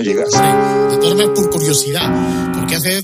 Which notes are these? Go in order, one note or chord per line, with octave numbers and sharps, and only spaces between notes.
G#4
C#3 G#3 G4
B1 F2